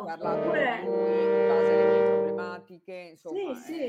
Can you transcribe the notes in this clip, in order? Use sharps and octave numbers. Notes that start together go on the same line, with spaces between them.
D#2 D#3 G3 A3 D#5
A2 G3 A#4